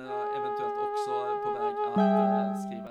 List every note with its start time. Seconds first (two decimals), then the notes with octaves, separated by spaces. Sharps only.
0.05 G#4
1.96 G3 E5 G5